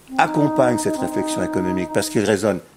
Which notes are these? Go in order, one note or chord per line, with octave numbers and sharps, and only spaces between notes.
C4
D#4
D#4
C4
D#4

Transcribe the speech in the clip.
accompagnent cette réflexion économique parce qu'ils résonnent